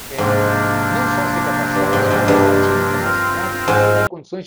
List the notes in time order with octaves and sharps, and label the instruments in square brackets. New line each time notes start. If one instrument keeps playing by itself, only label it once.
[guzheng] G#2 [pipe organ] C3 F3 A#3 D4
[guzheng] G2
G#2
G#2
G2
[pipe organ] C4 F4 A#4
[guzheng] G#2